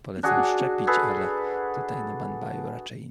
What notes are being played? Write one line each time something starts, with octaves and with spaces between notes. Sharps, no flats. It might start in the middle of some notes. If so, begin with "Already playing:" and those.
D4 F#4 G#4
G#4 A4 B4